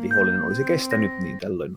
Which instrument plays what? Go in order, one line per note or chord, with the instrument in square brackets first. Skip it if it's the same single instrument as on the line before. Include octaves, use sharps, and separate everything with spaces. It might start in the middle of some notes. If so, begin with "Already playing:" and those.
Already playing: [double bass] A#3
[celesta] G6
[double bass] C4
[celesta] A#6